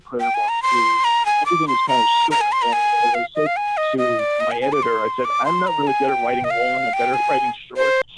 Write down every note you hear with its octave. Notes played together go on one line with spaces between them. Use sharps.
G5
G#5
A#5
C6
A#5
G#5
D6
C6
A#5
A#5
G#5
C6
A#5
G#5
F5
D#5
F5
G#5
D#5
D#5
D5
D#5
G#5
G#5
D6
C6
D6
C6
A#5
G#5
G5
D#5
F5
G5
G#5
C5